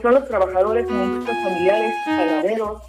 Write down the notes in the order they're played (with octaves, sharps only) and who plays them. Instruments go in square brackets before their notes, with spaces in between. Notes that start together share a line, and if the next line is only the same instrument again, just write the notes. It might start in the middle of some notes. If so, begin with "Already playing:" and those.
[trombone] F#4
[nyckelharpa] B3
[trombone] F4 [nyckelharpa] G#5
[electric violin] D#4